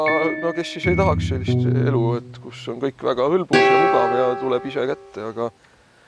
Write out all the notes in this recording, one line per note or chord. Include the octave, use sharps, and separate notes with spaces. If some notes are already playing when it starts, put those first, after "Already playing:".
D#4 A6 C#7
E2 G2 E3 C#7
B2
G4 C#5 E5